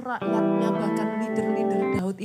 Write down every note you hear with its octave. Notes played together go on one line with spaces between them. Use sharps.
E3 G3 B3 E4
A3
C3 G3 D4 G4
C4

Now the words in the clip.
rakyatnya bahkan leader-leader Daud